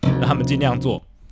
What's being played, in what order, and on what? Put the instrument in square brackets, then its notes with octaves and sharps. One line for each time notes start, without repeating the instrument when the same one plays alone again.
[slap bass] F1 D2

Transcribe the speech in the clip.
让他们尽量做。